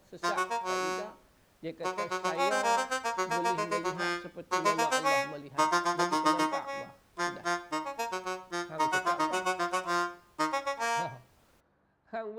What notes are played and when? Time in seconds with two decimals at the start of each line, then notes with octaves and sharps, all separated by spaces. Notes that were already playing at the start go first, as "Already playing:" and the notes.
0.24 F3 F4
0.37 F#3 F#4
0.50 A#3
0.64 F#3
1.84 F#3
1.98 G#3
2.11 F#3
2.24 F#3
2.38 C#4
2.51 C4
2.63 A#3
2.77 C4
2.91 C4
3.04 A#3
3.18 F#3
3.31 A#3
3.45 A#3
3.58 G#3
3.71 G#3
3.84 F#3
3.98 F3
4.52 F#3
4.65 G#3
4.78 A#3
4.92 C4
5.05 C#4
5.58 D#3 D#4
5.72 F3 F4
5.85 F3 F4
5.99 F3 F4
6.12 D#3 D#4
6.25 D#3 D#4
6.39 D#3 D#4
6.52 C#4
6.65 C#4
7.19 F3 F4
7.45 F3 F4
7.72 D#3 D#4
7.86 C#4
7.99 A#3
8.12 F#3
8.26 F#3
8.52 F3
8.79 D#3 D#4
8.93 F#3 F#4
9.06 F3 F4
9.19 D#3 D#4
9.33 F#3 F#4
9.46 F#3 F#4
9.59 F3 F4
9.73 F#3 F#4
9.86 F3 F4
10.39 D#3 D#4
10.53 C#4
10.66 C#4
10.80 A#3